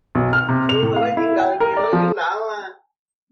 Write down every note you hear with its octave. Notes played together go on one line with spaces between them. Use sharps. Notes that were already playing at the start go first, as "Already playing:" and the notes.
B1
F6
C3
F7
A2
F5
E4
G5
A#4
D5
F3